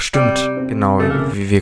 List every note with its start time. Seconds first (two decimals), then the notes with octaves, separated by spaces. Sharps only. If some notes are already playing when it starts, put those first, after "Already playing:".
0.14 C3 G3
0.57 C4
0.99 C#3 A3
1.09 A#3